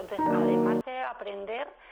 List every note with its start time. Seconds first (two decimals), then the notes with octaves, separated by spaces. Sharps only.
0.19 D#4
0.26 D#3 F#3 A#3 D4